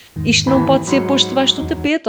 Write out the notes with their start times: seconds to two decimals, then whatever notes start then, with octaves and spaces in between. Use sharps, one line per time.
0.16 E2 G#2 D#3
0.47 D#2 E3 B5
0.87 G#2 F#3 B5 C6 C#7
1.58 E2 D#4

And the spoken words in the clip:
isto não pode ser posto debaixo do tapete.